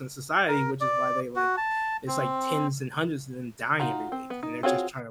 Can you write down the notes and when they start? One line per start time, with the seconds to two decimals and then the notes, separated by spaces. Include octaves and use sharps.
0.48 A#4
0.81 D5
1.36 F#4
1.57 A5
2.08 C4
3.80 D#4 F4 F#4 A#5
4.12 C4
4.30 B3
4.43 D#4
4.63 C4 F4 F#4 G#4 C#5